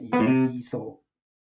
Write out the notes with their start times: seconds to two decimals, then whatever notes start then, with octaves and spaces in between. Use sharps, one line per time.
0.13 B3
0.20 A2
0.27 C3